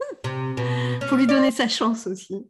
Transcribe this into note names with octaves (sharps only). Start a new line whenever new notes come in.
C3
B2
C#4
D5